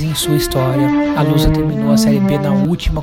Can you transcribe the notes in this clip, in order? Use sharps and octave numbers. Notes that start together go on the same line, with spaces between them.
F4
D4
D#3
A3
G3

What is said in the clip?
em sua história. A Lusa terminou a Série B na última